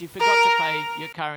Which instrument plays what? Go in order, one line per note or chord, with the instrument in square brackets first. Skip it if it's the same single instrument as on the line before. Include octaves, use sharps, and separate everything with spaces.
[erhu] A#4